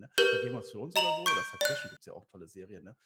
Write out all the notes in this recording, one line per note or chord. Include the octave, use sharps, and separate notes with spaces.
G4 A#4 B4 G6
D#5 A#5 F7 F#7
C#6 G6 D7
D5 F#6